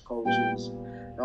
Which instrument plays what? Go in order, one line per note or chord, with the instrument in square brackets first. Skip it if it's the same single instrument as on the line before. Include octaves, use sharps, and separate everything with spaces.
[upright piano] A#2 G3 B3 [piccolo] G5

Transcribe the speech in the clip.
coaches that